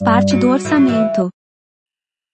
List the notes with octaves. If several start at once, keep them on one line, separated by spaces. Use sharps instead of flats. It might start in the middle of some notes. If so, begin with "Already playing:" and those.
Already playing: G2
F#3
E3
F#3
E3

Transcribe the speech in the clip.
parte do orçamento.